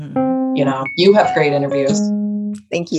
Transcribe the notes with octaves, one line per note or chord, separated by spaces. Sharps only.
C4
C#7
F#5
C#5
G#3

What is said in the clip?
Mm-hmm. You know, you have great interviews. Thank you.